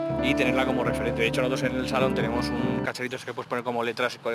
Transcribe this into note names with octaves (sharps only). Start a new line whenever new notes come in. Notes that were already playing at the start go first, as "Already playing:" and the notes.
Already playing: D3 E4
D2
D4
D3
D2 C4
C4
D3 A3
D2 C4
D3 C4
D2
D4
D3
D2 C4
D3
A3
D2 G3
A3
D2 D4
D2 D4
C3 G3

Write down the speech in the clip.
y tenerla como referente. De hecho, nosotros en el salón tenemos un cacharrito que puedes poner como letras